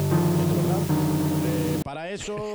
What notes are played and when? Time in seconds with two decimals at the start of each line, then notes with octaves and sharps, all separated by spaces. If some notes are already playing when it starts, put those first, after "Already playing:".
Already playing: G2 D3
0.11 D#3 F3
0.89 F#2 D3 D#3